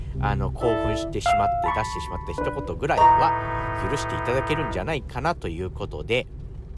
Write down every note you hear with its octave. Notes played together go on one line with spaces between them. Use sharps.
C2 C3
E4 A4 D5 E5
F5 E6
A5 B5 C#6
D4 B4
A2 D#4 B4 D#5 A#5 C#6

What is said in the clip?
あの、興奮してしまって出してしまった一言ぐらいは許していただけるんじゃないかなということで、